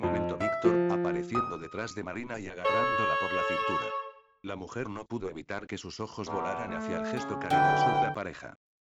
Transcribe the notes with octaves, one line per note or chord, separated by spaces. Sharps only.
F2
E5
F3
D#6
A4 C#5
E2
A3
C#3 G#4
B1 F#2 D3 E3 G5